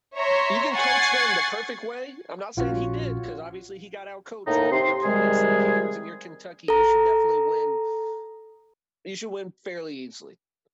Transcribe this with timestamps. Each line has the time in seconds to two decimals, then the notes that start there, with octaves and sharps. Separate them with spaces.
0.16 C#5 E5 A#5 C6
0.75 F#5 G#5 C#6 G#6 A6 C7
2.57 A#1 D3 C#4 F4 F#4 C#5
4.47 A2 A#3 D#4
4.71 C3 C6
5.04 C3 D#3 G3 G#3 G#4
6.68 A4 A#5